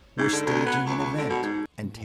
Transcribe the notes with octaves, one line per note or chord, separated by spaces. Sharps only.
G#2
D3
D2
B3
C#2
C#2
D3
B2
G#2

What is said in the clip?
we're staging an event and mm-hmm.